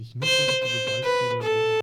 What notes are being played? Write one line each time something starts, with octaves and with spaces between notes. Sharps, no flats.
C5
C5
B4
A4